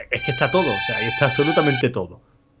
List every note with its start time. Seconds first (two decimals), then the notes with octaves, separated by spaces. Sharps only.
0.14 G5
0.53 A5
0.92 G5
1.32 F#5